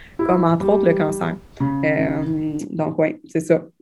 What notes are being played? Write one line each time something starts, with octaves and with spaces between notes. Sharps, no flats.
E4
G3
C#3